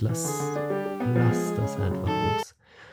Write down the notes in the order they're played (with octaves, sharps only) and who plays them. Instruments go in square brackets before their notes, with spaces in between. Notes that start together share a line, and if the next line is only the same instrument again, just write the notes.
[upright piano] E3
[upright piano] D3 [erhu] G#4
[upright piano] D3
D4
[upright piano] G3 [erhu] G4
[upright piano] G3
B3
[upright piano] F3 [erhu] G#4
[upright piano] G#3
G#3
C#3
C#3
F#2
[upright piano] D#3 [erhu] A4
[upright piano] G#3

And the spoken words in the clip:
Lass, lass das einfach los.